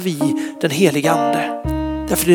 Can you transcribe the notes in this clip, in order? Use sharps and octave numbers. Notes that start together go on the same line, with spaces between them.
C#4 D#4
A#3 D4 D5
C#2 D#4